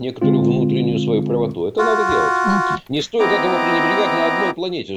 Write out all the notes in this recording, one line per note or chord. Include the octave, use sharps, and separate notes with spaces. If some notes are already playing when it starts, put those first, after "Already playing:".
D3 G#3 C4 F4
F4 F#4
B3 C4 E4 D#5 A#5 D6